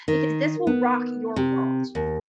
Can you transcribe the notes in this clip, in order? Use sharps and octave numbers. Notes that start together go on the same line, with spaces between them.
D#3
B3
C3
D#2